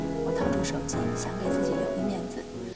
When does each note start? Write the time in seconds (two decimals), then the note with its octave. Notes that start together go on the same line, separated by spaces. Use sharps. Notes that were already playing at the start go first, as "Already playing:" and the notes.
Already playing: C#2 C#3 E3 G#3
0.13 A#4
0.27 B4
0.40 E1 D#2 C#3 C#5
0.93 A#1 A#2 G#3
1.45 C#2 C#3 F#3 C#5
1.59 B4
1.72 C#5
1.85 E5
1.98 B1 B2 G#3 E5
2.53 A#2 F#3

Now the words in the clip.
我掏出手机，想给自己留个面子，